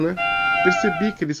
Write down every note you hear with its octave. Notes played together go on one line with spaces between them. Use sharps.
F5 G5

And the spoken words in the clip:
né? Percebi que eles